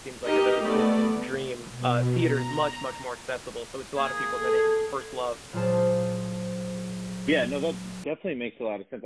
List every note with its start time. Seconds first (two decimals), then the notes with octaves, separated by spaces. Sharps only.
0.24 D#4 G4 A#4 D#5
0.61 A3 B3 D5
1.70 B2
2.10 A#5
3.97 A#3 G#4
4.39 A4
5.53 A#2 F#3 F4 G#4 C5 A5